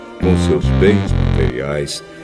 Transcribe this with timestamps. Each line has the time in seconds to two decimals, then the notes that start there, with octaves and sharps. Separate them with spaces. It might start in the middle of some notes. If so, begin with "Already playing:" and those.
0.23 F2
0.63 C2
0.87 G2
1.09 F1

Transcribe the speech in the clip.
com seus bens materiais,